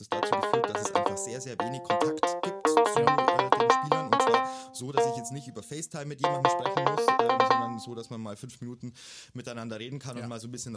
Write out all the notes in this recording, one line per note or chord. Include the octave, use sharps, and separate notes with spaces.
F3
G#3
G3
G#3
A#3
G#3
G#3
G3
F3
G3
F3
F3
D#3
F3
G3
D#3
A#3
G#3
A#3
C4
C4
F3
G3
G#3
A#3
C4
C4
C#4
C4
A#3
C4
A#3
F3
F3
G3
F3
G#3
A#3
C4
A#3
C4
C4
C4